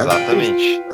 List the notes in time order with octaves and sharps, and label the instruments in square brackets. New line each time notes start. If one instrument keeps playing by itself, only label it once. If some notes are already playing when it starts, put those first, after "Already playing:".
[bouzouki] F4 B4 G5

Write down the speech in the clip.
Exatamente.